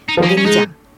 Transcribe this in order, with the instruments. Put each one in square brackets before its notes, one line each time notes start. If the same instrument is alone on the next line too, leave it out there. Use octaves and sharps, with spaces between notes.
[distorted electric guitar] D#4
[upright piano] F3
[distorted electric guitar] A#3
C#4
C#4
[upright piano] G#3 [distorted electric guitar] D#4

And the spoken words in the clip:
我跟你讲，